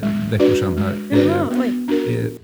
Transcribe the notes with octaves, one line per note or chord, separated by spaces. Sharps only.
G#3
D4 F#4 B4 D5
G#3
D4 F#4 B4 D5
B3
D4 F#4 A#4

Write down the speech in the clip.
veckor sedan här. Jaha, oj. eh,